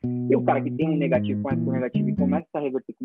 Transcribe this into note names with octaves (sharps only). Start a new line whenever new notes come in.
B2
E3
G#2
A#2 E3
D3 G#3
F#2 F#3 B3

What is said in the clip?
E o cara que tem um negativo, começa com negativo e começa a reverter com